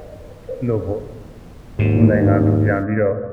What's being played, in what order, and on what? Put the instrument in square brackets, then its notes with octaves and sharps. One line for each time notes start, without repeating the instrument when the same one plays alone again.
[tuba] D#2 [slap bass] G#2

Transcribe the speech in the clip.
လို့ဖို့သူ့နိုင်ငံသူပြန်ပြီးတော့